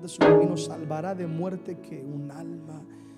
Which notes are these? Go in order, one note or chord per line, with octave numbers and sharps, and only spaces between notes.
D#3 E3 D4 D#4 G#4